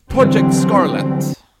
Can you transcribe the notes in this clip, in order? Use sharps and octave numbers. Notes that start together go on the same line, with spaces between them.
D3 E3 F#3 G3 C4